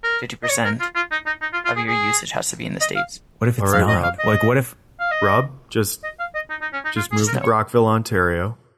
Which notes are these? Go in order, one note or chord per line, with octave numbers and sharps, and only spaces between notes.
A#4
D#5
C#5
A#4
F4
F4
D#4
D#4
D#4
F4
F4
G#4
G#4
D#5
F5
F5
D#5
F5
D#5
F5
D#5
D#5
F5
D#5
D#4
D#4
C#4
D#4
F4
G#4
A#4
C#5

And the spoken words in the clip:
50% of your usage has to be in the states. What if it's right, not? Rob. Like, what if Rob just just moved just to Brockville, Ontario?